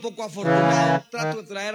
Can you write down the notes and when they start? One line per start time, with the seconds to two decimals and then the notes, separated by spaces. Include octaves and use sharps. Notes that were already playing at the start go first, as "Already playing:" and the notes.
0.43 C#3 E3
1.18 D#3